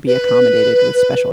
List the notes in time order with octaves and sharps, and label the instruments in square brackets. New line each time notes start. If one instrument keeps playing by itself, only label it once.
[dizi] B4